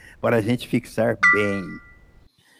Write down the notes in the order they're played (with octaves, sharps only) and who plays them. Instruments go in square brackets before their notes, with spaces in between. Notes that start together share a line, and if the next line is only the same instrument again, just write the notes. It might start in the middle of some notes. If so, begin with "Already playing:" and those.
[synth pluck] D6 F6 B6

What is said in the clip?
para a gente fixar bem.